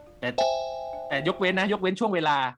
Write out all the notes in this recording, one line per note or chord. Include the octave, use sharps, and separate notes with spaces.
C5 E5 G5 G#5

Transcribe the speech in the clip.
แต่แต่ยกเว้นนะ ยกเว้นช่วงเวลา